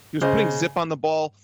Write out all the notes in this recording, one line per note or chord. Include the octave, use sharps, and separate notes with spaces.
C#3 C5 D#5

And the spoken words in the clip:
He was putting zip on the ball.